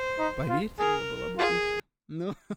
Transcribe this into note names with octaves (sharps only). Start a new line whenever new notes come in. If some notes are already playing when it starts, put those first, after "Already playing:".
Already playing: C5
D#4
F4
G#4 A#4
F4 G#4